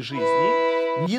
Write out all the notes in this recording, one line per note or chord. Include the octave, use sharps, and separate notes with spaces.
E4 B4